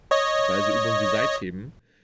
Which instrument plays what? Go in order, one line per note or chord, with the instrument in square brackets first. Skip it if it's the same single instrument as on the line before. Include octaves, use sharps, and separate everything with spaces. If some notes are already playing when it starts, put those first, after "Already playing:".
[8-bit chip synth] C#5 D#5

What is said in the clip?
Bei so Übungen wie Seitheben,